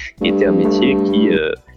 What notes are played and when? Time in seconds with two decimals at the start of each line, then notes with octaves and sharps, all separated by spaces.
0.21 G2 A3
0.65 A3
1.08 G3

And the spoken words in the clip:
était un métier qui, euh,